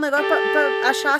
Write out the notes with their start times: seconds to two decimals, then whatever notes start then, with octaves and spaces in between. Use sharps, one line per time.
0.16 G4 A4